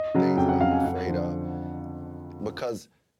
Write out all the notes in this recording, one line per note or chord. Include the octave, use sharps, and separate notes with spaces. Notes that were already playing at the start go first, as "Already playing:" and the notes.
Already playing: D#5
C#3 F#3
F2 G5
F#5
C#3 F#3 F5
G#5
F2 F#5
D3 F3